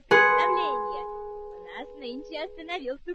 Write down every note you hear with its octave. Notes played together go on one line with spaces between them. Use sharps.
G#4 B4 C6 F#6 C#7